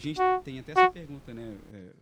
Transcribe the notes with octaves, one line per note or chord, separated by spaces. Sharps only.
F#4
F#4